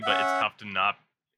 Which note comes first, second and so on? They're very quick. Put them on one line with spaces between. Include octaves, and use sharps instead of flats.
E5 F#5 C#4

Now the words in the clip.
but it's tough to not.